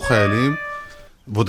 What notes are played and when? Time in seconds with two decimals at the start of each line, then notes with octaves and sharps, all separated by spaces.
0.02 C#5
0.13 D#5
0.25 D5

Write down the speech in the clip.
חיילים, ועוד